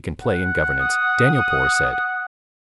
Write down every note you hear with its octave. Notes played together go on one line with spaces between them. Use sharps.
F#5
D#6